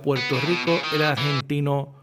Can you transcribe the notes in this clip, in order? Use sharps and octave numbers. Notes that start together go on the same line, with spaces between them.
B3
C#3
A2
B2
C#3
D#3
E3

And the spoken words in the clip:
Puerto Rico, el argentino